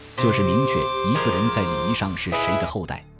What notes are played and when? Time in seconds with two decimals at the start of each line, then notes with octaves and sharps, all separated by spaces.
0.18 C3 C5 D6
1.15 F3 G#3 A#4
2.32 E4 G#4 B4 D#5 E5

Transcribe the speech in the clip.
就是明确一个人在礼仪上是谁的后代，